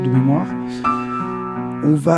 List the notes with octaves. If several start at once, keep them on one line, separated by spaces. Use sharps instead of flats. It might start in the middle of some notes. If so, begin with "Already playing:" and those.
Already playing: F#3
B2
B2
B2 D6 E6
F#3
B2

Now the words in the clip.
de mémoire. On va